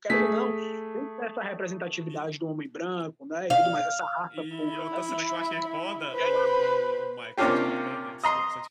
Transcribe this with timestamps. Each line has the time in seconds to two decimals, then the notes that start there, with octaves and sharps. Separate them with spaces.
0.10 A3 G#4 B6
3.50 F5
4.57 E4
6.11 B4 C5
7.37 C3 A#3 C#4 D4 F4 G4
8.23 D#5 A#5 C6